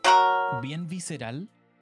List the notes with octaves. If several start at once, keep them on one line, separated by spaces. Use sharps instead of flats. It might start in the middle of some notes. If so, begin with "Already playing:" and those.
F#3 F#4 A#4